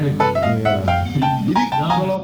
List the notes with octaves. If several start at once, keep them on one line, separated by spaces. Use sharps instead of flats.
A4 B4
E5
D#5 F5
E5 F#5
F5 G5
G5 A5
G#5 A#5
G5 A5
G#5 A#5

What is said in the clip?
ya. Iya. Jadi kalau